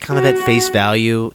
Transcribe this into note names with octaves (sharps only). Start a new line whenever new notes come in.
F#4